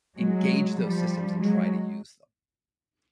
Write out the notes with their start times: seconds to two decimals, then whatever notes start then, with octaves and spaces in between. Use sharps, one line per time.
0.18 F#3 G#3
0.80 F3 G3
1.42 F#3 G#3